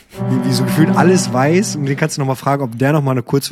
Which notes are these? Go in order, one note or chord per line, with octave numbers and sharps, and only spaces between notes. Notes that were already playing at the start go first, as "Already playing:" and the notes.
B2 F#3 G3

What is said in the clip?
irgendwie so gefühlt alles weiß und den kannst du nochmal fragen, ob der nochmal kurz